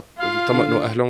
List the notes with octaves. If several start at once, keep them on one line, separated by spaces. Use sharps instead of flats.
F4 F5
D3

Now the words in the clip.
ليطمئنوا أهلهم